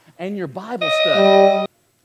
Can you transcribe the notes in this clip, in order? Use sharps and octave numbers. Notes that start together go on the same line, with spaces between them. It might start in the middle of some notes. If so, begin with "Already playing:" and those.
D#5
G3